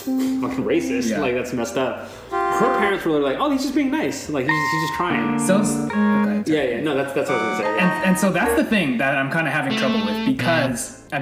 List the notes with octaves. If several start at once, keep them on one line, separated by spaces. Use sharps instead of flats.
C4
F4 G4
A#5 C6
D3 A#3 D4
G#3 A#4 C#5
F#3 F#5 D6
D#4 C5 D#5 A5
A5 C#6 G6
D2 D4 A#4 C#5
A3
B2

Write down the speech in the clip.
fucking racist. Yeah. Like, that's messed up. Her parents were like, oh, he's just being nice. Like, he's just, he's just trying. so. s- Oh, go ahead. Yeah, yeah, no, that's, that's what I was gonna say. And and so that's the thing that I'm kind of having trouble with because I've